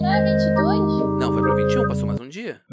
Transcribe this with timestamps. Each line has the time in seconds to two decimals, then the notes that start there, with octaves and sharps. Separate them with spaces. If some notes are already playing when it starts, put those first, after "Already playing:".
Already playing: F2 D#3 G#3
0.12 C5 D#5
0.57 D#4 G4
1.00 F2 C#3 G3
1.43 G#4 C5